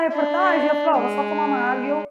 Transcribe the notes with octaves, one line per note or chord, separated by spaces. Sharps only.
D4
G#3